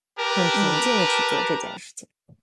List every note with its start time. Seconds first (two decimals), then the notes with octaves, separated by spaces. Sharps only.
0.19 G4 A#4 B4 A5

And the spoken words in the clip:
很平静的去做这件事情，